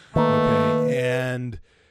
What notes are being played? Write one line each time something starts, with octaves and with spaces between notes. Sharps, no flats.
D#3 A3 A#3 B4